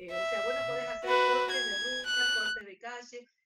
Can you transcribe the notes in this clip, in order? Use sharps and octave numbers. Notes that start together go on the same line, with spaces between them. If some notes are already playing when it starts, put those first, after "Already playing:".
E5
F#4 B4
G#6
F#6